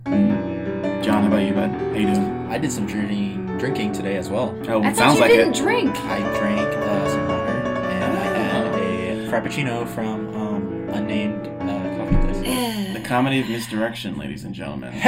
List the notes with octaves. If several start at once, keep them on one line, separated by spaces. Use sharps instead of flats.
C#4
E3 D4
F#2
E3
G3
G3 D4
F#2
C#4
F#2
D4
G3
E2 F#4
E1
G4
E1
F#4
E1
B2
F#3
B2
E2
G1
F#3
F#3
A4
G1
G4
G2 F#4
G1
F#3
G2
A3
A1
A2
A2
D4
A2 E4
A1
F#4
A3
G4
A1
D2 B4
D2
C#5
D2 D5
C#5
D2
D3 D5
D2
C#5
D3
C#5
D2
B1 C#5
B2 D5
B2 C#5
C#5
B1 D5
B1 C#5
B1
D5
A3
D5
A3
A3 C#5
A3
A2
B1
B1
B1
B1
A3
E3
A3
F#2
E3
A3 D4
A3
D4
A3
E3
F#2 C#4
F#2
D4
E3
C#4
F#2
G3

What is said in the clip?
Mm. John, how about you, bud? How you doing? I did some drinking drinking today as well. Oh, I it thought sounds you like didn't it. drink. I drank uh, some water and I Oh. had a frappuccino from um, unnamed uh, coffee place. The comedy of misdirection, ladies and gentlemen.